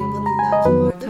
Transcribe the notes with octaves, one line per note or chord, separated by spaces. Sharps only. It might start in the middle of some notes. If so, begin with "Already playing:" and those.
Already playing: F2 C#3 G#3 B5
A#5
G#5
D#5
F2 D#3 F#3 B3 B4